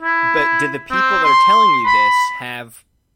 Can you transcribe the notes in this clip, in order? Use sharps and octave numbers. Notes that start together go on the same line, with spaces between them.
E4
C4
C6
B5